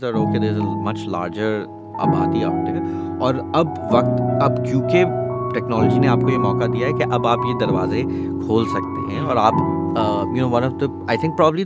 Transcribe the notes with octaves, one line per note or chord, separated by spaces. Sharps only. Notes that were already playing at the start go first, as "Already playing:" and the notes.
G#2 E3 G#5
A5
A5
F#2 E3 G#5
F#5
F#5
E5
C#2 B2 F#3 D#5
F#5
E5
D#5
E5
F#5
E5
C#6
C#2 B2 F#3 F#5
C#6
C#6
B5
C#6
B5
F#2 C#3 E3 A5
C#6
B5
C#6
C#6
A5
F#2 E3 B5
A5
A5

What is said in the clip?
that okay there's a much larger आबादी out there और अब वक्त अब क्योंकि technology ने आपको ये मौका दिया है कि अब आप ये दरवाजे खोल सकते हैं और आप you know one of the I think probably